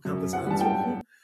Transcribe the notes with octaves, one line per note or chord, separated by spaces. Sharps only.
F#2
F#5
G3 A5
G5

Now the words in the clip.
kam das Ansuchen,